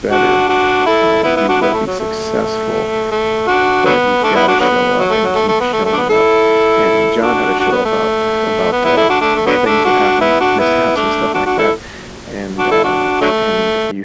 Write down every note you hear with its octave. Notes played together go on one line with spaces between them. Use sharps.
D4 F#4
D4 F#4
E4 A4
B3 E4
B3 E4
D4 F#4
B3 E4
A3
F#3
A3
A3
D4 F#4
D3 F#3 B3
A3 D4
B3 E4
D4 F#4
D3 F#3 B3
F#3
A3
F#3
A3
A3
B3
A3
A3
D4
B3
E4 A4
D4 F#4
D4 F#4
B3
A3
B3
B3 E4
E4 A4
D4 F#4
A3 D4
A3
D3 F#3 B3
A3 D4
D4 F#4
B3 E4
D4 F#4
B3 E4
A3 D4
D4 F#4
D4 F#4
E4 A4
D4 F#4
E4 A4
D4 F#4
D3 F#3 A3